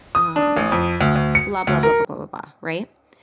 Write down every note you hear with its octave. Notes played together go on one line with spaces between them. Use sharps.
D#6
D4
A1
F2
D2
D2
C#7
D2
A#4